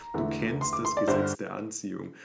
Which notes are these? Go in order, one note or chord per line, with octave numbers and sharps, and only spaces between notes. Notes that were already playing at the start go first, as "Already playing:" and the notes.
Already playing: A#5
E2 D3 A3 E4
C6
D6
C6
D5
G1 G2 D3 G3 C5